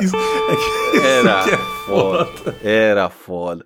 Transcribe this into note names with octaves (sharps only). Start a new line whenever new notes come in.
A4 D6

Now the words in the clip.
Isso, é que, Era isso que é foda. Era foda.